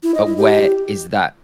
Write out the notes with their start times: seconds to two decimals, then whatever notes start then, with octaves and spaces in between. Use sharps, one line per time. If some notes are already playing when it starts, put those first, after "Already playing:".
0.03 E4
0.14 D#5
0.26 E4
0.37 G4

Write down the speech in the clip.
But where is that?